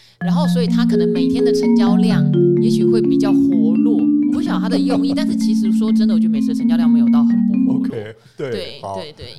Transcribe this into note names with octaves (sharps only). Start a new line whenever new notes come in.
F3
F3
A#3
G#4
C4
G#4
A#3
F#3
D3
F4
A3
F4
C#4
C#4
A3
D4
D4
B3
F#3
C#4
C#4
A3
A3
A3
A3
A3
C4
A#3
A#3
A#3
G3
C4